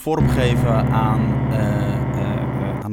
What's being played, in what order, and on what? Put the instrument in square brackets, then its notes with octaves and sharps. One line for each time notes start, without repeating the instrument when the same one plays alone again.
[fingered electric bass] C#2 B2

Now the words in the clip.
vormgeven aan, uh, aan